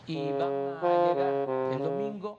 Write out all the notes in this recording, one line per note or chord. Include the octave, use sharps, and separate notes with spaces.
C#3
F3
C#3
C3
C#3